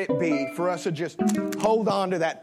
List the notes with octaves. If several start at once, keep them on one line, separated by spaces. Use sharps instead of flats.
C4 D4 B4
D4 E5 C7 D7
G#3 A3 E4 F#4
G3 D#4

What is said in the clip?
it be for us to just hold on to that